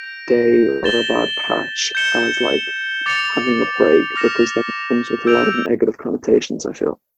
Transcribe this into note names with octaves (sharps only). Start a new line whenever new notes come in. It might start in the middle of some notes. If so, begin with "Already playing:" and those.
Already playing: G6 A#6 D7 F7
A6 E7 G7
G6 C#7 E7 G7
D6 A6 C#7 F7
D6 F6 A#6 C#7 E7
E6 G6 D7 F7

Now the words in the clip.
day or a bad patch as like having a break because then comes with a lot of negative connotations, I feel.